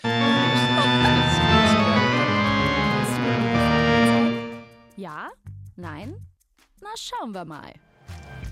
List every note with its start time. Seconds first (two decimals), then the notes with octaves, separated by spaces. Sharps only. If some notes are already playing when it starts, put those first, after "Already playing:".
0.04 A#2 A5
0.20 C#4
0.36 B2
0.52 B2
0.69 B2
0.84 B2
1.00 D#2 A5
1.16 D#2
1.32 F2
1.48 A3 E5
1.63 G#2 D#5
1.79 G#2 C#5
1.96 B2 B4
2.12 D4 C5
2.28 G#2 C5
2.44 C#4
2.59 D2
2.76 G#3
2.91 B2
3.08 B2
3.23 A#2
3.39 A#2
3.54 D#2 D5
3.71 A#3
3.87 A#2
4.03 A#2